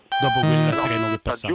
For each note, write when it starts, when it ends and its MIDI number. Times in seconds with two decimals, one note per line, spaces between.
0.12 0.42 79
0.43 0.71 51
0.72 1.15 64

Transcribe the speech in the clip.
dopo quel No, treno che passava.